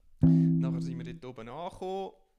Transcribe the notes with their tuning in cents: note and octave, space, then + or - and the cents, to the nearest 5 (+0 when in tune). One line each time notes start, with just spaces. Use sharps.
E3 +0 C4 +0